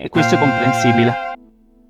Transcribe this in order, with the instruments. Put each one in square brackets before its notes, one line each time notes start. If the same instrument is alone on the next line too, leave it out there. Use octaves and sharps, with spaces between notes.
[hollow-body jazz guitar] A#2 [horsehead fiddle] C5 F5 [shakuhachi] G5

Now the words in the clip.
E questo è comprensibile.